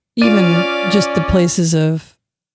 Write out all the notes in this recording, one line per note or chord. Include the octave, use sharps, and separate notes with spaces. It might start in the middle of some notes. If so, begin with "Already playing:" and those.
C#4 F4 D5 F5 D6 D#7